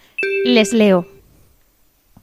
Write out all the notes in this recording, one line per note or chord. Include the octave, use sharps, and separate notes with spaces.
G4 E7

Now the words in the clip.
Les leo.